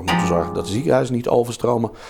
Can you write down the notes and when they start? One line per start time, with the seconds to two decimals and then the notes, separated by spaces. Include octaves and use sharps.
0.08 F3 G#3 G4 D5 A#5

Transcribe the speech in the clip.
We moeten zorgen dat de ziekenhuizen niet overstromen.